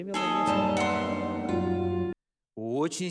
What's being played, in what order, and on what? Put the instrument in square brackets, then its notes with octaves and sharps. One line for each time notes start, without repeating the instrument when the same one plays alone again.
[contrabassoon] D#2 [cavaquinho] G#4 A4 D#5
[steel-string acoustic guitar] F#2 G3 A5
[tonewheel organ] B3 E5 [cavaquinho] F#5 C6
[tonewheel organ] B3 D4 D#4
[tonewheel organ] F#2 F#3 [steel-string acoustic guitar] F4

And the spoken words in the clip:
имело место? Очень